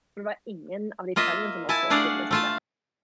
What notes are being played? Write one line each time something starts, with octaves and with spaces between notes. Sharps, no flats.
A#3 F4 D#5 E5
E4 E5 G#5 A5
A3 D4 G#4 D5 F5 F#5
A3 F4 A5